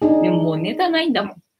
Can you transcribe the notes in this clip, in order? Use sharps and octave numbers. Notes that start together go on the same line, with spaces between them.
D4 D#4 G#4